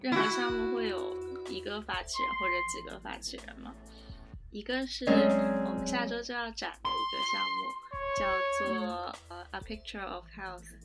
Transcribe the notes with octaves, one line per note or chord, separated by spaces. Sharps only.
E4 F#4
C6
F#3 G#3 C4 C#4 C#5 D5
C6
C#5